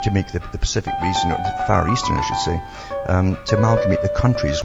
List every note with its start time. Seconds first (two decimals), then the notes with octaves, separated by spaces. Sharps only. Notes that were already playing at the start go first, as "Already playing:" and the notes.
Already playing: G5
0.87 G5
1.02 A5
1.15 G5
1.31 F#5
1.45 F#5
1.59 F#5
1.74 D6
1.89 C#6
2.03 B5
2.17 A5
2.32 G5
2.90 C#5
3.49 C#5
3.57 B4
3.68 C#5
3.77 D5
4.35 D5